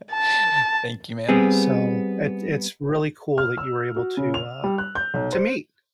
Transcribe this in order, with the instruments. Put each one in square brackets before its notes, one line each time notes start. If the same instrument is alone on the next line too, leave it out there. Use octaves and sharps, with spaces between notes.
[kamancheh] A5
[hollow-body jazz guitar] G3 B3 C4 G#4
[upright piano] F6
E6
F#4
C#3
F7
G3
F#6
G6
B1
C5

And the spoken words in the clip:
Thank you, man. So it, it's really cool that you were able to uh, to meet